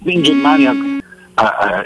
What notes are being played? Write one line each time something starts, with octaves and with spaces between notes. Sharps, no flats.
C#4